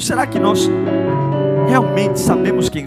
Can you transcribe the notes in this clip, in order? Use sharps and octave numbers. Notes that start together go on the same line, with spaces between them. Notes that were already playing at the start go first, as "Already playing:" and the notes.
A2
F#3 C#4 E4
A2
F#3 C#4 E4
C#3
G3 D4
C#3
G3 D4
B2
F#3 B3 E4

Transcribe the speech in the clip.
será que nós realmente sabemos quem